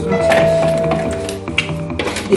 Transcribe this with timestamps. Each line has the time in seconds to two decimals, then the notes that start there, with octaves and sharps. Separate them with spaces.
0.12 F2 G#2 E5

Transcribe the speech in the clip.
quantités. Et